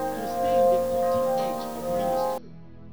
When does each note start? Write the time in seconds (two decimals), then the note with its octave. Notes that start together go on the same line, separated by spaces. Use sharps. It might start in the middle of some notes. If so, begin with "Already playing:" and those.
Already playing: D#3 A#3 C4 D#4 C5
0.11 A#2
0.30 F3
0.47 F3
0.66 F3
0.84 F3
1.02 A#2 C5 D#5
1.20 G3
1.39 D#4 C5 D#5
1.57 D#4
1.75 F3
1.93 C3
2.12 G#3